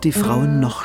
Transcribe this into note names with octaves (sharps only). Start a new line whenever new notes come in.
G#3
A3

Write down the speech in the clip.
die Frauen noch